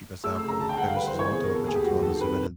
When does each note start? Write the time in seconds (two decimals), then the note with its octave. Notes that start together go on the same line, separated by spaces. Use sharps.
0.24 A3 E6
0.35 E6
0.41 C#3
0.48 A#5
0.60 D3 A5
0.69 G5
0.78 D3 F#5
0.87 F5
0.96 G3 B4
1.07 C5
1.14 E3
1.19 C#5
1.31 B2 G#4
1.44 A#4
1.49 B3
1.55 A4
1.66 D#2 G#4
1.75 G4
1.84 G3 F#4
2.02 D#3 A4
2.20 C3 B4